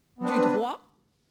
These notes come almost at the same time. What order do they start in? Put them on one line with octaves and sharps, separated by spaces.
B3 C4 D4 B4